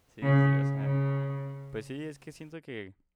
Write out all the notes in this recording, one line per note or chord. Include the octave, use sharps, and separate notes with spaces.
C#3
C#3